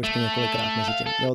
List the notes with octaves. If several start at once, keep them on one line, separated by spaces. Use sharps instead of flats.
A3
F5
A4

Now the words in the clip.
ještě několikrát mezi tím. Jo,